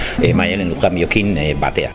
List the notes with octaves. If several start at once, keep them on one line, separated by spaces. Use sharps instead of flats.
B3
B2
G#3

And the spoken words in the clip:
e, Maialen Lujan Biokin e, batea.